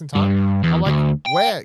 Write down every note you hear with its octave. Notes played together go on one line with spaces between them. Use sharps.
G2
E2
D2
G5